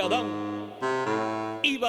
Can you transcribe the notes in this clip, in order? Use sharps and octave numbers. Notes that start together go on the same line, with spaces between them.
G#2
C3
A2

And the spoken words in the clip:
Adán iba